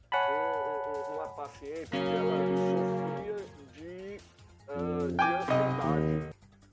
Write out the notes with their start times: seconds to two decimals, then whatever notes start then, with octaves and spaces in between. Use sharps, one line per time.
0.12 C#5 F#5 G#5 A5 B5
1.93 C#3 F#3 A#3 C#4
4.75 F2
5.19 G5 G#5 D6
5.48 B1 C3 D#5
5.83 D#2